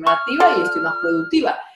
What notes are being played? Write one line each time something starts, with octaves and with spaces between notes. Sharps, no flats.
C#6 F6
F4 A4 D5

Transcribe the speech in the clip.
más activa y estoy más productiva.